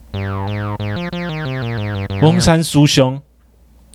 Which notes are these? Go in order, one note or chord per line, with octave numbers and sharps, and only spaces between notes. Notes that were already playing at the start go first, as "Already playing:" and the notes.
G2
G#2
G#2
F3
F3
D#3
C3
A#2
G#2
G2
G2
A#2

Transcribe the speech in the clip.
翁山苏兄，